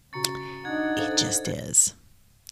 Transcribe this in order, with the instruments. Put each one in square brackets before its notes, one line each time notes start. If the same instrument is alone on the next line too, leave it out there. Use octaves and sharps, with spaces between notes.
[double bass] C#3 [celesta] F#4 A#5 C#6 [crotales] A6 C#7
[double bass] D4 D#4 [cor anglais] F#5 [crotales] G#6
[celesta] A4 C5 F5 [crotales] A6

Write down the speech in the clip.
It just is.